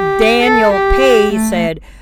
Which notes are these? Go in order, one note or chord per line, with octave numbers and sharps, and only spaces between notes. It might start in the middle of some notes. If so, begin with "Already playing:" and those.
Already playing: G4
A4
G4
A3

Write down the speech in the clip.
Daniel Pae said,